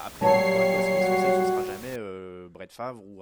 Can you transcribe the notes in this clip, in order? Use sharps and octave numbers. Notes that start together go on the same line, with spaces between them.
A#2 F#3 G3 C#5 A5 C7
F#4